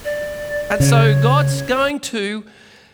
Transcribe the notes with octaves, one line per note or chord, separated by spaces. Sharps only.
D5
C#3 C#5